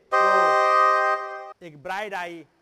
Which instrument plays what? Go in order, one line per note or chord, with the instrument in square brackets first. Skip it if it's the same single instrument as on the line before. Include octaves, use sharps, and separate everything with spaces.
[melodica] G4 C5 D#5